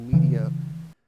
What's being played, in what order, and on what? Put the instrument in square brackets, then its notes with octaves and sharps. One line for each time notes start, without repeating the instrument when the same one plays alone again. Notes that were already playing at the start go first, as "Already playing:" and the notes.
[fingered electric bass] C#3 E3